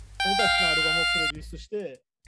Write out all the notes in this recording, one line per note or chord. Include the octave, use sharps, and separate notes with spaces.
G5
F5
F5